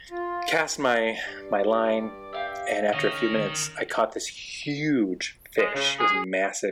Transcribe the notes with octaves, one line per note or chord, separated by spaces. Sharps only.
F4
G2 G3 D5
G4 E5 F5 G5
C#4 A#4 D#5
G#3
C#3
G#4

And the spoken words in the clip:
cast my my line, and after a few minutes, I caught this huge fish. It was massive.